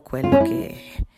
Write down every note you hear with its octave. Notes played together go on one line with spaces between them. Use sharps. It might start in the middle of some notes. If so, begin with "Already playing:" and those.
F4
C#4
E4